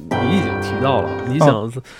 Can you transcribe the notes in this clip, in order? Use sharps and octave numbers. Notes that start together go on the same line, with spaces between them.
G1 C2 F2 G3 G5 B5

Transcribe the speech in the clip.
你已经提到了，你想、